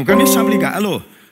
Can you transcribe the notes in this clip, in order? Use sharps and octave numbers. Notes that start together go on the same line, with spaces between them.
G3 C4 C#5 C6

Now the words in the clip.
Um cara nem sabe ligar. Alô,